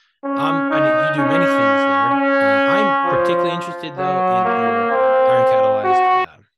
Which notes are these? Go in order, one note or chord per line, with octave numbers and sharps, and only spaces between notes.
C#4
D#4
C#4
C#4
F3
F#3
A#3
C4
F#4